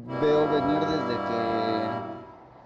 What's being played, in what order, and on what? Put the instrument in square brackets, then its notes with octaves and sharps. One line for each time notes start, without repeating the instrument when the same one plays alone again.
[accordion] G2 B2 G3 A#3 E4